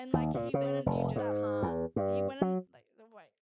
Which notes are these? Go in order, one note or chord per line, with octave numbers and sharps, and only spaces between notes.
D#2
A#2
C#3
F1
G#2
E2
G2
F#3